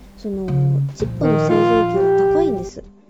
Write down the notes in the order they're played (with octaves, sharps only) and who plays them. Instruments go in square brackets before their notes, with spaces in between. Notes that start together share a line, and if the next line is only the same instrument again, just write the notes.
[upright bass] C#3
A#2 F3
[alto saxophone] D#3
F4
G4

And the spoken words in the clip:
その、チップの製造機が高いんです。